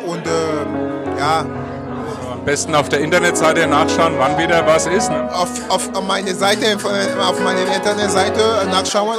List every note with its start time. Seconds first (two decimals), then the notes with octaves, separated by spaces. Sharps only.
0.25 F#2 G#4
0.41 F#2
0.49 D#4
0.58 F#2
0.68 D#4
0.74 C#3 C#4
0.90 F#2 D#4
1.06 F#2 F#4
1.22 C#2 G#4
1.39 B3
1.55 C#2
1.71 B2
1.87 B3
2.04 B2
2.19 F#2
2.35 F#3
2.52 F#2
2.68 F#2
2.84 B3
3.01 F#3
3.16 B3 G#4
3.29 F#2 D#4 F#4
3.41 C#4
3.48 B3 D#4
3.60 C#4
3.64 F#2 D#4
3.76 B3 G#4
3.89 B4
3.98 F#3 C#5
4.13 D#3 C#5
4.26 D#2 F#5
4.37 G#5
4.46 G#3 F#5
4.61 D#2 D#5
4.74 D#3 C#5
4.85 B5
4.94 B3 F#5
5.10 B3 D#5
5.27 B3
5.42 B3
5.59 B3
5.75 B3
5.91 B3
6.07 B3
6.23 G#3
6.40 B2
6.55 G#3
6.72 B3
6.87 B2
7.04 G#2 C#5
7.16 B4
7.21 B3
7.28 G#4
7.37 B3 B4
7.53 F#3 C#5
7.68 F#3 G#5
7.85 G#2 G#5
8.01 F#2 F#4
8.08 G#4
8.15 F#2 F#4
8.26 C#4
8.34 F#3
8.49 F#2
8.66 F#3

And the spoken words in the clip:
und äh, ja. Also am besten auf der Internetseite nachschauen, wann wieder was ist. Ne? Auf, auf, auf meine Seite, auf meine Internetseite nachschauen